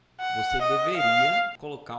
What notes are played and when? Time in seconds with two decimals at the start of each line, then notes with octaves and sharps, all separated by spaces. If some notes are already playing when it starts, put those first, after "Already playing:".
0.20 F#5
0.62 D#5
0.97 F5